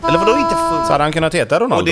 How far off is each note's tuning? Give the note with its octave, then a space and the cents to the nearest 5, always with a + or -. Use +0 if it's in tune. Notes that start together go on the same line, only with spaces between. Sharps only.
E4 +10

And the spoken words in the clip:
Eller vadå inte funnits? Så hade han kunnat heta Och, Ronaldo.